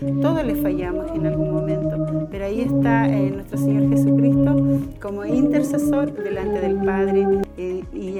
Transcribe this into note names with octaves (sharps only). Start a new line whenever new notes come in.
C#3 C#4
D3 D4
D#4
E4
D#3 D#4
C4
C#3 C#4
C#3 C#4
D#4
D3 D4
B3
C4
C#4
D3 D4
G#4
A4
G#3 G#4
G3 G4